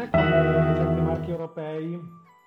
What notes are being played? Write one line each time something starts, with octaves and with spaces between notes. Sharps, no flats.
E2 D#3 F#4 E5